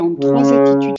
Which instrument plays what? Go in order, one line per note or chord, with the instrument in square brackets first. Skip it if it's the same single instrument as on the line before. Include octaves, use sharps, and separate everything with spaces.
[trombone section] C#3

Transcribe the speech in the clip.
en trois attitudes